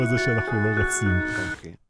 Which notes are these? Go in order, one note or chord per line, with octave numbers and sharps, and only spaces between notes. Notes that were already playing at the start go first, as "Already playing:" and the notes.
Already playing: E4 F#4 F#6 C#7
F#4 A6
G#4 F#6
F#4 F#6
D#4 F#6
F#6